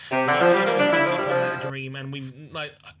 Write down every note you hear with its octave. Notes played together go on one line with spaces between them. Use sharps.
C3
D3
F3
G3
A#3
D4
E4
F3
G3
F3